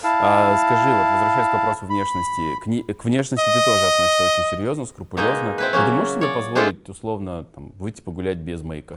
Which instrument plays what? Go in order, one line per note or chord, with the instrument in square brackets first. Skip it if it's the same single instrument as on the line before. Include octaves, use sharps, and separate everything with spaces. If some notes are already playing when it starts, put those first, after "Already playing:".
[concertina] E4 F5 A5
B5
[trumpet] D#5
[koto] B2 G#3 A#3 D#4 D#5
C4 E4 B4
C#3 F#3 A#3 C#4
C#5 D5
G#3 C4 D4 E4 F4 A4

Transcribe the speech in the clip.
а, скажи, вот возвращаясь к вопросу внешности, к, не- к внешности ты тоже относишься очень серьезно, скрупулезно. Но ты можешь себе позволить условно там, выйти погулять без мейка?